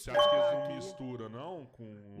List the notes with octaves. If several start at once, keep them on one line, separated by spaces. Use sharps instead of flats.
D5 G#5 C#6